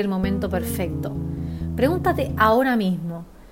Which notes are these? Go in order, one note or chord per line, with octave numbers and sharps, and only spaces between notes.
E2 B3
E2
A#3
C#3
D#3
C#3
E2 E3
E2
E2
C#3
E2
E2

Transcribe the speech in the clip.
el momento perfecto. Pregúntate ahora mismo,